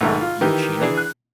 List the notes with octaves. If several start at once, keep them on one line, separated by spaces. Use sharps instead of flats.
B1 G#2 D#3 A3
F4
D#3 E3 G4
E3 D4 G#4
F#6